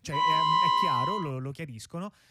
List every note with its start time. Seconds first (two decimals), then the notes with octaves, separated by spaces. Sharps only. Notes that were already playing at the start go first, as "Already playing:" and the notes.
0.13 B5 C6